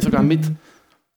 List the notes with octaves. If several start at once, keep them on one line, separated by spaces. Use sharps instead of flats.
G3
A3
A#3
G#3
D#3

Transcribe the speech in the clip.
sogar mit.